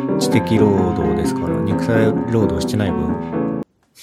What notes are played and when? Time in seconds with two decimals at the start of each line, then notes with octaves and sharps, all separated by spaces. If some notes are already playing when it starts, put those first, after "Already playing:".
Already playing: C3 C#4
0.09 D#3 G3
0.22 B3
0.32 F2 C4
0.55 C3 F3 G#3
0.78 G#2
1.01 F3 G#3
1.24 C3
1.47 E3 A3
1.71 E2 C4
1.94 C#3 F3 G#3
2.16 E2
2.40 C3 E3 G3
2.63 B2
2.87 F#3 A3
3.09 E2
3.33 C#3 E3 A3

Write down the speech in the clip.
知的労働ですから、肉体労働してない分、